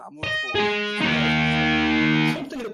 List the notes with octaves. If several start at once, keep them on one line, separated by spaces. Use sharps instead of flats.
D#5
G#3 G#4
A#3 D#4